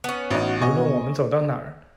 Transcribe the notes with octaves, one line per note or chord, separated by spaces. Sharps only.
B3 C#4
A1 D#4 F#4
B2 D#5 G#5 C#6